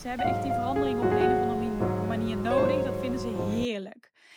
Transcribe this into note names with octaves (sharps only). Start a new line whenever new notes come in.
F#5
G#2 F#3 F5
F5
G#4
G#2 F#3 F#4
G#4
F#4
G#2 F#3
C#5
G#2 F#3 C5
G#2 F3